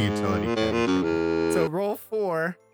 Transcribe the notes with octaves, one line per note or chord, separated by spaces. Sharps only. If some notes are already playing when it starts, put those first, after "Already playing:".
Already playing: G#2
A#2
A2
A#2
F#2
E2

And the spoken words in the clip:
a utility candy cane. So roll four,